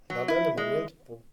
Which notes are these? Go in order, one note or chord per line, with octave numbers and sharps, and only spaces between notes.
F#3
E4
G#3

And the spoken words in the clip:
На данный момент